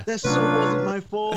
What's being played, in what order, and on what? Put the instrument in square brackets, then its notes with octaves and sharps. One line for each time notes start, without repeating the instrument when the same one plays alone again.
[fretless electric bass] C3 A3 C#4 [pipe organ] F#3 F4 [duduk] D4 [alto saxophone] B4